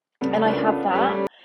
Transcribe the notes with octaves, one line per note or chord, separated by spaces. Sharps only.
C#3 G3 A3 B3
A#3 C#4 D4 F4 A4 B4
B3
G3 A3 C#4 G4 B4 C#5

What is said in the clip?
and I have that,